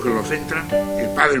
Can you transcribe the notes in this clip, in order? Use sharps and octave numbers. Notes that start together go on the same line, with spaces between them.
F2 D3 G3
G3 D4 G4 B4 D5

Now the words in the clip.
que lo centra? El padre